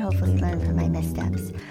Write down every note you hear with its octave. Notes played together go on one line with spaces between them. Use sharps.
F#2
F#2
E2
E2
F#2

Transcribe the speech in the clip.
hopefully learn from my missteps.